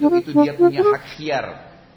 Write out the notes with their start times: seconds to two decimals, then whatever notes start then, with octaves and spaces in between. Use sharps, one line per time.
0.01 D4
0.10 F4
0.34 D4
0.59 F4
0.78 F#4
0.84 G#4